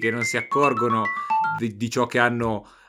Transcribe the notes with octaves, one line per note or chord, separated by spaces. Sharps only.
B6
C7
C#7
C#6
E7
E6
C#6
B6
D6
A5
F6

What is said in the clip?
che non si accorgono di, di ciò che hanno